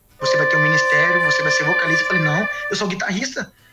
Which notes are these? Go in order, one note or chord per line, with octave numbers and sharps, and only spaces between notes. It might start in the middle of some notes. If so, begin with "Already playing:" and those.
C5 D5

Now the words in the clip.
Você vai ter um ministério, você vai ser vocalista. Eu falei, não, eu sou guitarrista.